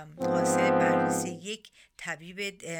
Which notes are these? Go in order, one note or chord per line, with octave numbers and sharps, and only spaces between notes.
G#2 F3 B3 C4